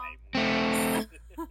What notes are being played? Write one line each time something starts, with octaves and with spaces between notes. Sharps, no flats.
A3 C4